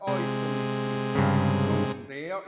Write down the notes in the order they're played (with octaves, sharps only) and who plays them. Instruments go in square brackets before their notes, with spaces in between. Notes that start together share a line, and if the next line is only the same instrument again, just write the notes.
[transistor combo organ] C3 G#3
[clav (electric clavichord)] G2 C#3